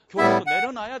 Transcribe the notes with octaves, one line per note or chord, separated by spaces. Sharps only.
A2 G3 B3 E4 E5
F#5